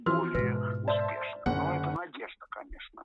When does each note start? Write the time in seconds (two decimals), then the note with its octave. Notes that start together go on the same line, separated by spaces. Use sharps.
0.06 E3 F3 F#4 C6 E6 F6
0.34 G#2 B2 B4
0.88 C5 D5 E5 A5
1.46 F#1 D3 F#5